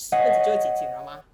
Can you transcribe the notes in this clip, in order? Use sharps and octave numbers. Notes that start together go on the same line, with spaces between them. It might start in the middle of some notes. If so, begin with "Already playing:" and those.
C#5 D#5 F#5